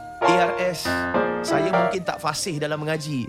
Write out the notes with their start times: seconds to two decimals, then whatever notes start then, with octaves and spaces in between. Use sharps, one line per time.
0.21 F4 A#4 C#5 F5 A5 C6
0.85 F2
1.14 F3 A#3 G#4 C5 D5
1.47 G3 E4
1.73 A#4 C#5 D5 E5 F5 G5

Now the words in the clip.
ARS saya mungkin tak fasih dalam mengaji.